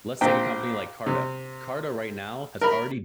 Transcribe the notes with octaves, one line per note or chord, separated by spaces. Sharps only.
A#1 C4 G5
C3
A#4 B5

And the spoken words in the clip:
let's take a company like Carta. Carta right now has already